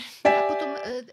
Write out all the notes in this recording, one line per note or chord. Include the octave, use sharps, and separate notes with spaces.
G4 D5 E5 G#5 B6 E7